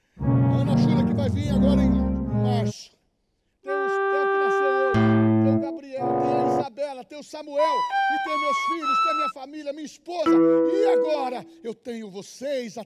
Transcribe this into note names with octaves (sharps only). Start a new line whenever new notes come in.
C#2 F#2 B2 A#3 C#4
B2 D3 D#3 F#3 G3 A#3
F#2 A2
C#2 G3 A3 A#3 C4
A#2 G#3
G4
A2
A#2 C#3 B3
B5
G5
C#6
E6
E4 B4